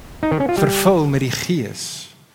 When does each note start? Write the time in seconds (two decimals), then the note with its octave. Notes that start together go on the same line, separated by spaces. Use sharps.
0.23 D#4
0.31 D#3
0.40 C#4
0.49 F4
0.57 G3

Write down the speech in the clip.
vervul met die Gees